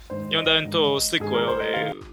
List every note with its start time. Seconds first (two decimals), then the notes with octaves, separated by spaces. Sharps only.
0.10 G#2 D#3 C5
0.38 D#5
0.65 G#2 D#3
1.20 G#2 D#3 G#4
1.34 A#4
1.48 C5
1.60 D#5
1.74 D#3 F5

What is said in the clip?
i onda je on to sliko je ove